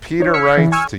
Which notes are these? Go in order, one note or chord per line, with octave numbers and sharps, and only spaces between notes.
D#4 C#5
E6 F6 G#6 B6 C#7
E3
G#5 C#6 E6 F6 G#6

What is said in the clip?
Peter writes to